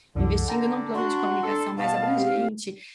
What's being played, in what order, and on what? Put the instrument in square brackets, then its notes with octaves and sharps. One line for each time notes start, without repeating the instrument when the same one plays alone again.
[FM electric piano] C2 F#2 E3 [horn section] D3
[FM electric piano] G5 A5 A#5
[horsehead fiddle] D4 [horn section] F#4 [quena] C6
[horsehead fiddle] D4 [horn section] A4
[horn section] B2 [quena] F5 [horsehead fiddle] A5
[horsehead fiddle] C4 G4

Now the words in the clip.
investindo num plano de comunicação mais abrangente.